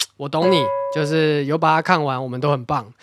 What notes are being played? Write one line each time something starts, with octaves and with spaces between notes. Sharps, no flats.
C#5 B5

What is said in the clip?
我懂你。就是有把它看完，我们都很棒。